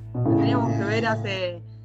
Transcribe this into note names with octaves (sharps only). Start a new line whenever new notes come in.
B2
A2 C#3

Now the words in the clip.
Tendríamos que ver hace,